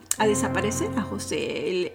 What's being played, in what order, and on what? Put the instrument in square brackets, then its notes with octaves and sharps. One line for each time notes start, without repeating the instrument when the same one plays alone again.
[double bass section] F#1 C3 C4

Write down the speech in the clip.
a desaparecer a José.